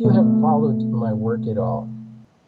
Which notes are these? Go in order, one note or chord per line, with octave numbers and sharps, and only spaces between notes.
B2 A3